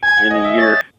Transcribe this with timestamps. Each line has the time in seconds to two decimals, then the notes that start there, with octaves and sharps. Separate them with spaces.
0.03 G#5 G#6
0.17 F#5
0.30 D#5
0.44 E5
0.58 C#5 A6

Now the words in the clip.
in a year.